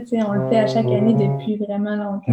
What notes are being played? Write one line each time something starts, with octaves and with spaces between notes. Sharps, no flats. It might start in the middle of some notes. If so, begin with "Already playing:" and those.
C3
B2
C3
C#3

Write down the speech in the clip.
On le fait à chaque année depuis vraiment longtemps.